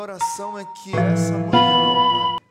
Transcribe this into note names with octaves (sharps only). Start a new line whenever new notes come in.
A#5
A2 E3 F3
B3 F4 F5 B5